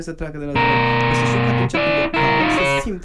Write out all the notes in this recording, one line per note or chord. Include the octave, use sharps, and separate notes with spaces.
B2 A#4
E4 D5
E4 A#4
D#4 F4
G#4 C#5